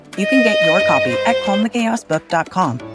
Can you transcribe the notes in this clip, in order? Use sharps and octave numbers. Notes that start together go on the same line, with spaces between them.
D#5
C5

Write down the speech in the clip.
You can get your copy at calmthechaosbook.com.